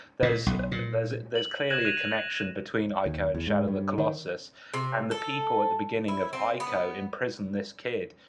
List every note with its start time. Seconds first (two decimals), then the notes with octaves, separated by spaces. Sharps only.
0.23 A#2
0.47 B1
0.71 A#2
1.35 F#7
1.70 F#6 G#6 A#6 D#7 E7 F#7
1.85 F#6 D#7 F7
3.06 D#2
3.35 E2
3.47 G#2
3.68 G2
3.98 D#3
4.74 C3
5.11 A4
6.08 E4
6.33 C4
6.60 B3